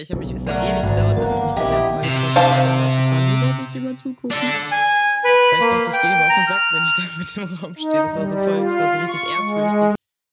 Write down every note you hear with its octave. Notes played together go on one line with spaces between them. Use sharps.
B1 C#3
D3 F#3 A3 A#4
G#1 D2 G#2 D3
G1 F3 A#3 B3 A#4 F#5
A#1 C3 E4 G4 D#5
C3
C5 F5 A5
D4 A4
G#5
B4
A#3
G5
A#5
F6
D#4
G3
F4
C#6
G#3